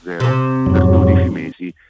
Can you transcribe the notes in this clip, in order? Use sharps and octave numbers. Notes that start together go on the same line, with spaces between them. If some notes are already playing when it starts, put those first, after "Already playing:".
C3
F2 G#2 F#3